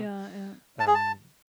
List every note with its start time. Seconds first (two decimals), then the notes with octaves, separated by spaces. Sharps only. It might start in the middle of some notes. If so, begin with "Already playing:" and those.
0.80 A5
0.87 G#4
0.95 A5